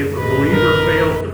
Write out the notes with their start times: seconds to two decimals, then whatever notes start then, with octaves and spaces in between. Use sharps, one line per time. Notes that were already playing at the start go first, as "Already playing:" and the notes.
0.17 G#1 A2 D3 B4 D#5
0.52 A#4